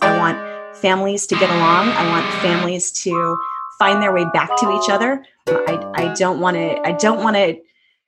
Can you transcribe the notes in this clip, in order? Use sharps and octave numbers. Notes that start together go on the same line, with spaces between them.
G#3 D5 G5 D6
G3 G#3
C6 C#6 D#6 E6
E5 F5 G#5 C#6 D6 F#6
G#4 D#5 F#5 B5 D#6 F#7
F#4 C#5 E5 G#5 C6 D#6
D4 F#4 B4
G2 D5
G#3 F#4
D4